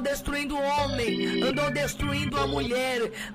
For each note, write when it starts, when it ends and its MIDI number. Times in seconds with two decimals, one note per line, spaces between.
0.78 1.03 32
0.78 1.03 44
0.78 1.03 73
0.78 1.03 74
0.78 1.03 78
1.07 1.51 54
1.07 1.51 59
1.07 1.51 64
1.07 1.51 67
1.54 1.91 50
2.00 2.30 41
2.00 2.30 44
2.00 2.30 49
2.00 2.30 55
2.36 2.67 35
2.36 2.67 47
2.36 2.67 68
2.36 2.67 69
2.36 2.67 77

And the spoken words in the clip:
destruindo o homem, andou destruindo a mulher,